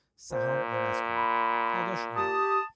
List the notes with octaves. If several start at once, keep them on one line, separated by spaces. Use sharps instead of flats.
A#2 C5
C5
B5
G4 A5 D#6